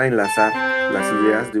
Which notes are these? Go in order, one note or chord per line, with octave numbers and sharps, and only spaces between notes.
A5
C4
G3